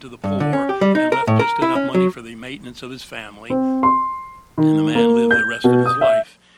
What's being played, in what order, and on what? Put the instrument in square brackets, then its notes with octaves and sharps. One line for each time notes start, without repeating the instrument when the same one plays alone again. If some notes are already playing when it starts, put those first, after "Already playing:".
[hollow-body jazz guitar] G2
D3
C#4
G4
G3
D#4
A#4
A2
A#4
E4
C#4
F#3
[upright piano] C4
C6
D#3
A#3
G6
B2
D#6
E5